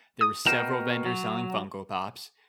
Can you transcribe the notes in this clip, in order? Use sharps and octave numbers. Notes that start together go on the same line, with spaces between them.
D#6
B2 A#4 G5 E7
F#3